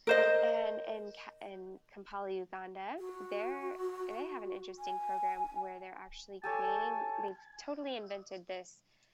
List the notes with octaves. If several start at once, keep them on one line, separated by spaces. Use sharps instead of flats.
A#4 C5 D#5
F#4
G#5
G4 A4 C#5 G#5 A5